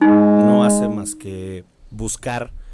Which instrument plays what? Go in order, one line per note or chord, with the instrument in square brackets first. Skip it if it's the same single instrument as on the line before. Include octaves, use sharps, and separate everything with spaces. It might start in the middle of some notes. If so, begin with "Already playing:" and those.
[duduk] G#3 [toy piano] D#4